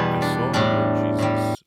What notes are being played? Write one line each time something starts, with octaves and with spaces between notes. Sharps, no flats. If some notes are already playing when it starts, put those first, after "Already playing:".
Already playing: E2 B2 G3 B3
D4
A2 G3 D4
A2 G3